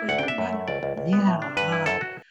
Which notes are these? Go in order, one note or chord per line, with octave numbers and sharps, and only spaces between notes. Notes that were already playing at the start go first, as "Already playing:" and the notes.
Already playing: E4
D2 F#5
D4 G5
E5
F#2
A3
C#2 D5
C#2
C#2
B3
A2
D4
G2 B4
E4
F#2 A4
F#4